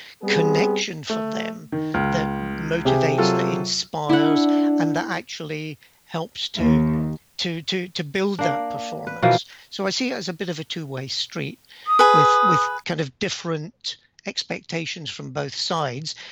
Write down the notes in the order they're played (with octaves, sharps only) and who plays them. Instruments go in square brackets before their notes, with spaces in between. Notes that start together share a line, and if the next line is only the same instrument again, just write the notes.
[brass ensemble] G3 B3 C4 G#4
[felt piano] A3
D#3
[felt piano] C#2 [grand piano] F6
[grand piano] C3 G4 G#4
[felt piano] F#3 F4 A4
[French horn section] D4 [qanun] E4 F#5
[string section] D#2
[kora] A#3 D4
B4
B2 E3 F3 A#3
[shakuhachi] D#6
[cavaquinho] G#4 B4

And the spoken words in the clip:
connection for them that motivates, that inspires, and that actually helps to to to to build that performance. So I see it as a bit of a two-way street with with kind of different expectations from both sides